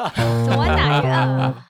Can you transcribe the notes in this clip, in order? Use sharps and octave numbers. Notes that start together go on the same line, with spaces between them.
A#2
D#2
D3
C3